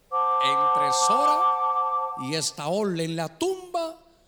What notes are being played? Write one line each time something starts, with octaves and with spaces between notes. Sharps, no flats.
C5 F#5 A5 D6